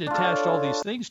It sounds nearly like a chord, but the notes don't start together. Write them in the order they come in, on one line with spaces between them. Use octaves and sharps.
D4 F4 A4 C#5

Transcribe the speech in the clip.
attached all these things